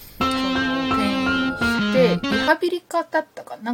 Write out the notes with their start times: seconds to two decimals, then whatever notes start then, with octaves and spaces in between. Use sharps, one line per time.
0.21 C4 E6
0.55 G6
0.91 E6
1.26 F6
1.61 A#3 F6
1.79 G#3
1.97 F3
2.24 C#4
2.32 C4 G6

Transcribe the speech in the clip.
その転院してリハビリ科だったかな？